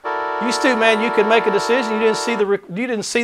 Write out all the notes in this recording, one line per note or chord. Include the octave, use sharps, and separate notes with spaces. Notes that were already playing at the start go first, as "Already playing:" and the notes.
E4 F#4 A4 A#4 D5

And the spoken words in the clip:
Used to, man, you could make a decision, you didn't see the, you didn't see